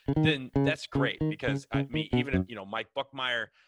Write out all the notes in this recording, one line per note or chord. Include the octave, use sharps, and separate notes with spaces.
C#3
D#3
C#3
C#3
D#3
C#3
C#3
D#3
B2
F#2